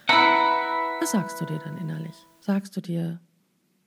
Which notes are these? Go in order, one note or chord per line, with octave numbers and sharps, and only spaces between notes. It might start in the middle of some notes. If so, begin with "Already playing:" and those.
E4 B4 E5 F#5 A#5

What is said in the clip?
Was sagst du dir dann innerlich? Sagst du dir,